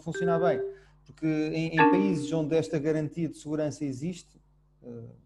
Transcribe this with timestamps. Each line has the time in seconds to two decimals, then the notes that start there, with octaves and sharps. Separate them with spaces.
0.15 G4
1.77 C#4 D4 A#4 A5 G#6 A6